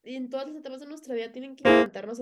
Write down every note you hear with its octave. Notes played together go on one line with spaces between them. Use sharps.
A#3 E4 G#4 C5